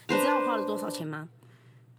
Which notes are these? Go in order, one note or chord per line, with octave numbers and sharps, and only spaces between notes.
D4 B4 C5 A#5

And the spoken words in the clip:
你知道我花了多少钱吗？